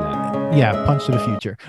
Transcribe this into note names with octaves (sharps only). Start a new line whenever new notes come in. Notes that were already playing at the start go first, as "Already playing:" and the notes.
Already playing: G#3 D#5
C#3
C#3
G#3
G#3 E5
G#3
G#3 D#5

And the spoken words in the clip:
that. yeah, punch to the future.